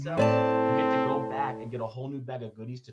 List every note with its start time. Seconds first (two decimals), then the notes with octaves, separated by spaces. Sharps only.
0.17 A2 C4 D5 A5